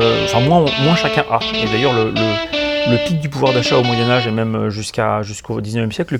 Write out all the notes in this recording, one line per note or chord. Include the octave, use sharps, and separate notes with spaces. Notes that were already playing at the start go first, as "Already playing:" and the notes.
Already playing: G3
A3
A3
A3
F#4
E4
D4
D4
D4
F#4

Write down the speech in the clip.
enfin moins, moins chacun a. Et d'ailleurs, le, le, pic du pouvoir d'achat au Moyen Âge et même jusqu'à, jusqu'au XIXe siècle, le